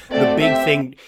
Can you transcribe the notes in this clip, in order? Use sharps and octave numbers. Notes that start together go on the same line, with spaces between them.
A3 C4 F#4 A4 D5
C4 G4 E5